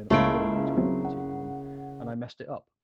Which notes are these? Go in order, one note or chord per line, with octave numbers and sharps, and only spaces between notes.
C#2 C#3 A3 A#3 E4 F4 D7
F#3 C4
F#5